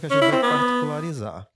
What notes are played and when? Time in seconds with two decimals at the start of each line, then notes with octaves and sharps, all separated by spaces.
0.11 C#4
0.21 E4
0.32 C4
0.43 B3